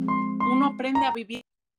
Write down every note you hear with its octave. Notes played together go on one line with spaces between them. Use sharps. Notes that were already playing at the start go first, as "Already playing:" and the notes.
Already playing: F3 G#3 C4
C6
C6
A#5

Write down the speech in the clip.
uno aprende a vivir